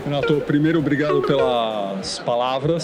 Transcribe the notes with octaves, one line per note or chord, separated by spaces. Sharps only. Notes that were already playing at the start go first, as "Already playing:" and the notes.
A#4
F#4
G#4
A#4